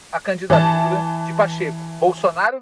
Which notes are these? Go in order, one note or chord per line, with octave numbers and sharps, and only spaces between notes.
E3 A5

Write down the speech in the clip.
a candidatura de Pacheco. Bolsonaro